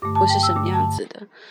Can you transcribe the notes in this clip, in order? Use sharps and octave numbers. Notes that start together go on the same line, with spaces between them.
G2 D3 A3 D6
A5
G5
E6
G2 D3 A3 D6
A5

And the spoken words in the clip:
或是什么样子的。